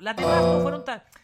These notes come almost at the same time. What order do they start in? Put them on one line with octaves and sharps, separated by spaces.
F2 E3 A#2